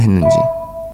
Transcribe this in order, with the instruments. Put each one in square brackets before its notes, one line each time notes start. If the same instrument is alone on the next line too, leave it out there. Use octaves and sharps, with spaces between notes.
[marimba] E5 B5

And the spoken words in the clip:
했는지,